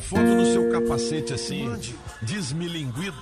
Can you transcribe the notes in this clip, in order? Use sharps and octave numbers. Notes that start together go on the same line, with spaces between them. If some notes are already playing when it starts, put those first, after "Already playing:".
A#3 F4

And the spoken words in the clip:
foto do seu capacete assim, Mande. desmilinguido